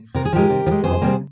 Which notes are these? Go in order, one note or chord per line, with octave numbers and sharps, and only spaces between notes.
C3 A#4
G#4
F3 G#3 G4 A#4
C3
F3
G#3
F2 G#4 C5
C3 G3 A#3